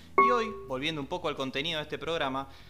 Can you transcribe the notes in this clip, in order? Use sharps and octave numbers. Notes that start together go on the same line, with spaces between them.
G4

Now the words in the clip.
Y hoy, volviendo un poco al contenido de este programa,